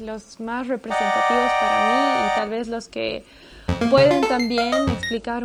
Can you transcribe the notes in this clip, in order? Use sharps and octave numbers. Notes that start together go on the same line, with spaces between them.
D5 D#5 F#5 G5 A#5 D6
F2
A#3
C#3
F4
A4
C7
F5
D#5
F2
A#6